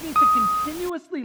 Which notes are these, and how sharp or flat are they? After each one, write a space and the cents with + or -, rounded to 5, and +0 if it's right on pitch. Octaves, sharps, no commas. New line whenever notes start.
D#6 +10